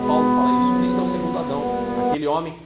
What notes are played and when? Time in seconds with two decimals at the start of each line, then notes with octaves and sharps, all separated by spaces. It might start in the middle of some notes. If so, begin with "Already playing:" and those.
Already playing: B2 G#3 B3
0.51 F#2 C#3 F3
0.99 B3
1.47 A#2 G3 A#3 B3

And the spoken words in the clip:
Paulo fala isso. Cristo é o segundo Adão. Aquele homem.